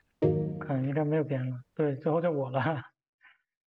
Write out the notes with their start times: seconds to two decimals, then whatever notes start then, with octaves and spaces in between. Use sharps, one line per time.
0.22 F2 G#2 D#3 F#3 A#3 D#4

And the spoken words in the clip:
看应该没有别人了，对，最后就我了。